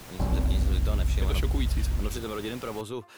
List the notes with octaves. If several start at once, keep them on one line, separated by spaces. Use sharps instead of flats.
F1 B1